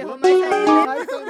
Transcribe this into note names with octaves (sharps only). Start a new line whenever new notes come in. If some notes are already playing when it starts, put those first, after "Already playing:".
F#4
G#4 G5
D#4 G#5 D6